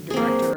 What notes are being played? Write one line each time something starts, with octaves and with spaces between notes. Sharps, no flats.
A#3 C4 G#4